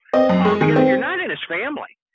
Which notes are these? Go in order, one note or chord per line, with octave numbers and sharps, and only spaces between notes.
C4 D#5
F#2
G#3
D#3 G#4
C4